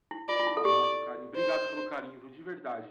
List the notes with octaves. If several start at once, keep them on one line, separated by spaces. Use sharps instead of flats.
E4
F4 D5
F4
E4
A4
G4 D5
C5